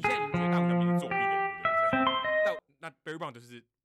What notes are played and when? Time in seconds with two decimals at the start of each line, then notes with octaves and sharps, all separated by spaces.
0.04 G#4
0.34 F3
1.11 G4
1.65 E5
1.93 C4
2.07 C6
2.25 D#5